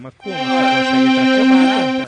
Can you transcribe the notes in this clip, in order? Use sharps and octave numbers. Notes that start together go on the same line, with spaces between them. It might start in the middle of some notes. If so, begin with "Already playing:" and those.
C4 G5